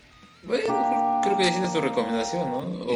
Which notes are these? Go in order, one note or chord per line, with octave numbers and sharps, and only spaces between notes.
A#3 D4 G4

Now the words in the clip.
Bueno, creo que decías tu recomendación, ¿no?